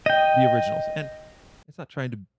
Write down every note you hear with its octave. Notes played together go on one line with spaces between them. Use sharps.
D#5 G5